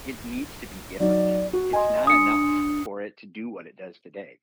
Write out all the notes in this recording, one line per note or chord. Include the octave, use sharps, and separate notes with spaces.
F#3 D#4 D5
F#4
D#5 G#5 C6
D4 D#6 C#7